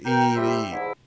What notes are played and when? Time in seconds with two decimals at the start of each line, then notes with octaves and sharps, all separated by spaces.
0.05 A#4 G5
0.36 G3 C4 C5 E5
0.70 E2 G#2 E4